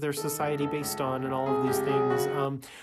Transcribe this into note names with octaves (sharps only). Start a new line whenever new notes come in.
D#3 A4
C#2
C#2 A4
C#2
C#2
C#2
C3 G#4
C#2 G4
F#3 G#4
C#3 F#4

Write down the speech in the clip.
their society based on, and all of these things. Um,